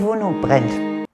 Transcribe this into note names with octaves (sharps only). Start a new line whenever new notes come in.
D#3 G#3 D#4